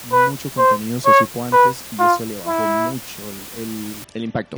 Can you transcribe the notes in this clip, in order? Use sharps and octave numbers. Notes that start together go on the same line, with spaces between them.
B4
C5
C#5
B4
F4
E4